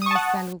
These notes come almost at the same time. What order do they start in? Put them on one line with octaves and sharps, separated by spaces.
D#6 C#6 A5 F#5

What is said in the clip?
no es algo